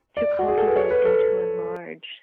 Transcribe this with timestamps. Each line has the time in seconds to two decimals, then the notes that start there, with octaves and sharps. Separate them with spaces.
0.17 D5
0.39 F#4
0.48 G#4
0.58 A4
0.67 B4
0.76 C#5
0.91 B4
1.05 A4